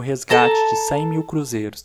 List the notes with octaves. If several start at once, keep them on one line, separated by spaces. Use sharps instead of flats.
A4 A5 A#5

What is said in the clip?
o resgate de 100 mil cruzeiros.